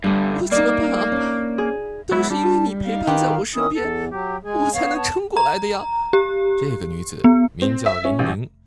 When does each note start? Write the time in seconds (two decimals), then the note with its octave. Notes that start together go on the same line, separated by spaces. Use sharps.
0.04 G2 D3 G3 A3
0.52 A#3 D#4 D5
1.12 C#4 D4
1.58 G#4
2.11 F#3 G#3 B3 E4
2.30 G3 D4 A5
2.84 D#4 F5
3.07 D#3 G4 B4 F#5
3.54 D#3 C#4 E4 D#6
3.75 E2 A4
4.11 F#3 G4
4.44 G#3 G#4 G#5
4.73 B3 C#5 F5
4.97 A5
5.37 A#5
6.13 G4
7.24 B3
7.62 C4
7.86 E5
8.05 C#4
8.19 A1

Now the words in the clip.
我怎么办啊？都是因为你陪伴在我身边，我才能撑过来的呀。这个女子名叫林玲，